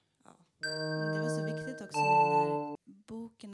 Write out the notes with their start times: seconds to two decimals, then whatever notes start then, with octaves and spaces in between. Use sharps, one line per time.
0.63 D#3 G6
1.94 D3 A5